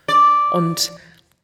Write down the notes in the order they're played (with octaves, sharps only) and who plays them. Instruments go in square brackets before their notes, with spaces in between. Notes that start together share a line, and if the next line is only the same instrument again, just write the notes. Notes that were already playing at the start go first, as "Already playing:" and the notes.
[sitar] D5